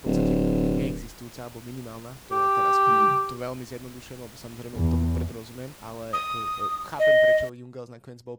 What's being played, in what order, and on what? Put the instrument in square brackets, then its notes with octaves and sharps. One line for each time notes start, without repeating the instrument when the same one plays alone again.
[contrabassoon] D1
[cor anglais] G4
[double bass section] E2
[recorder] D#6
D#5